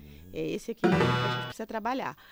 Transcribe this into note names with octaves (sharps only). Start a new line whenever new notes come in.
F#3
E2
B2